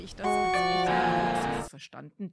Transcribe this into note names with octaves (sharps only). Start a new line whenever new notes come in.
G#3 F#4 C#6
F3 D5
A#2 D3 G#5